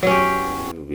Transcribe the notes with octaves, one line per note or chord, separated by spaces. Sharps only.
F#3 C#4 G4